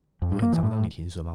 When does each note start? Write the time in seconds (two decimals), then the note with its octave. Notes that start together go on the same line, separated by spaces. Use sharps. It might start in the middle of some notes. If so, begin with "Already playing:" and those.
0.22 F2
0.32 G2
0.42 A#3
0.53 E3
0.63 A2